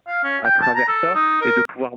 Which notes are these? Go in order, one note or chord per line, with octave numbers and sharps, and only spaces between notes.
F5
C#4
G5
A5
A#5
A4
D#4
A#4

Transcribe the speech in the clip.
à travers ça et de pouvoir